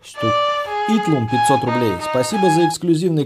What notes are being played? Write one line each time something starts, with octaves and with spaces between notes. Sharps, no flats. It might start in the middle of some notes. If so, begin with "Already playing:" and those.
D5
G#4
G#5
D#4
D#4
G#5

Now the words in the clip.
стук. Итлум 500 рублей. Спасибо за эксклюзивный